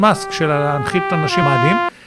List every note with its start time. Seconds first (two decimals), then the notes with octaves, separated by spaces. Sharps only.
0.11 G4
0.50 G#4
0.91 G4
1.30 F4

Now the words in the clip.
מאסק, של להנחית את האנשים מאדים,